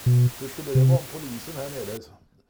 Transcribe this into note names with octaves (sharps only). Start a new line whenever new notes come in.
B2
C3